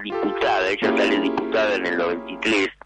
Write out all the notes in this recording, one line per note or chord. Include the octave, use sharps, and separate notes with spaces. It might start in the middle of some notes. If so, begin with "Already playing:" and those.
F4 G4 A4
A#3 C#4 E4 F4 G4 G#4